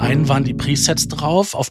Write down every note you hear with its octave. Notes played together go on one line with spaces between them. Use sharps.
A1 A#2 C#3